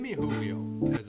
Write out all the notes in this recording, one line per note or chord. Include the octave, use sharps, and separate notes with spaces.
A2 A3 D4 A4
D3 C4 E4